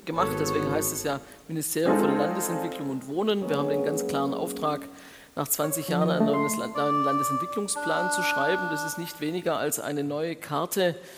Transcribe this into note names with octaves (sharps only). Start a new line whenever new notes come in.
G#1 B3 A4 C#5
G#3 C4 D4 D#4 F4 A4
F#3 G#3 A#3 B3 C#4
C#5
F3
D#5
A3
C6
D5
D4